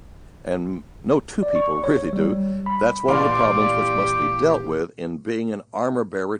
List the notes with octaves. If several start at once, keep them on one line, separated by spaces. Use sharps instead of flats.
D5
C#6
C#5
G3
B5
A#2 E3 G4 D5 F5 C6 D6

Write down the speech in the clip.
And no two people really do. That's one of the problems which must be dealt with in being an armor bearer